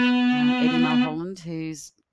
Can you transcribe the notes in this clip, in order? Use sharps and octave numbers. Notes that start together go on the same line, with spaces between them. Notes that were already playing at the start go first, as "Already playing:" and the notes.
Already playing: B3